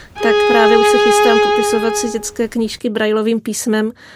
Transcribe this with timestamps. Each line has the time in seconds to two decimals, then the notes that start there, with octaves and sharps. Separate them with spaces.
0.21 G#4 G#5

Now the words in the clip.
tak právě už se chystám popisovat si dětské knížky brajlovým písmem